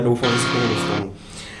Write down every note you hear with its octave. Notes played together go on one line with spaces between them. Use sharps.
C#3 F3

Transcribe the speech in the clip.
doufám, že se k němu dostanu.